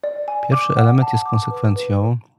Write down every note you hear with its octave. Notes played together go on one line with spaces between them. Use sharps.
D5
G#5
D6
F#5
A5
D6
B4
B4